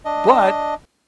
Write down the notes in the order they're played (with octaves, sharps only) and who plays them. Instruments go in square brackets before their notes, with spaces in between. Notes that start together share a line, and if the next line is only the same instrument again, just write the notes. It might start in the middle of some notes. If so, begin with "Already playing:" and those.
[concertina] D4 D#5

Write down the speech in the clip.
But